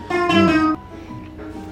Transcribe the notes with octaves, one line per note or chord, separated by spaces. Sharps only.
F4
E4
D#4